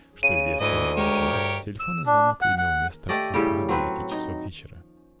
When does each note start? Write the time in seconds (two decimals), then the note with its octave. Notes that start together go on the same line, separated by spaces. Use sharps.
0.23 C#3 D#7
0.60 D2 G#2 E3 D#5
0.97 G#3 G4 A#4 C#5
1.35 G2
1.80 E6
2.06 D4
2.41 F#5
2.58 F#5
3.09 A3 G4 D5 D#5
3.34 A2 C#3 G3 G4
3.69 F#3 C4 B4
4.11 D#4